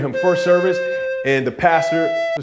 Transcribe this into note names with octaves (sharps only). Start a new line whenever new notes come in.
C5
E5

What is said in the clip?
him first service, and the pastor will